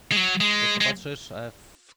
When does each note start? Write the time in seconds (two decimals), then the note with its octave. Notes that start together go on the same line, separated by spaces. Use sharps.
0.12 G#3
0.17 F#3
0.41 G#3
0.81 G#3